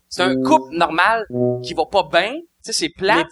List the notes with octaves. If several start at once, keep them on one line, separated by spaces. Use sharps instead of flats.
C3
B2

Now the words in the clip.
C'est un couple normal qui va pas bien. Tu sais, c'est plate.